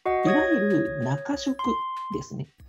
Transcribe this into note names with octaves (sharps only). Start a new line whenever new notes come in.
F#4 D#5 F#5
C#5 D#6 G#6 A#6
C6